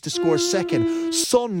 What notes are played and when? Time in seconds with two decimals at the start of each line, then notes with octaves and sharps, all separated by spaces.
0.14 F4
0.67 E4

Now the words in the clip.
to score a second. Son